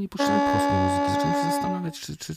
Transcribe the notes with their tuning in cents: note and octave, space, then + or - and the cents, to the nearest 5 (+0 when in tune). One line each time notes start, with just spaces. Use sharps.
C#4 +45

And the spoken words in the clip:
nie puszczamy polskiej muzyki? Zacząłem się zastanawiać, czy, czy,